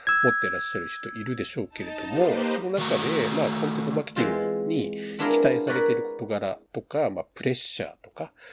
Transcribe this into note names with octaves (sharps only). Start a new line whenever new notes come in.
E6 G#6
D#4 A5
A#3 D#4 G4 B4 C5
D#3 A3 F#4 D5 A#5
E3 G#3 C4 F4
B3 D4 E4 F4 G#4 A#4
A#4 B4 C#5 D5 F#5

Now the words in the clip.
持っていらっしゃる人いるでしょうけれども、その中で、まあコンテンツマーケティングに期待されている事柄とか、まあプレッシャーとか、